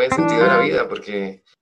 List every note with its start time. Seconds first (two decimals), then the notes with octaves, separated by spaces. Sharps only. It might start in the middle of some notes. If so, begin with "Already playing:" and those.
0.12 C4
0.18 E3 D4
0.41 G3 F4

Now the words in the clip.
de sentido a la vida, porque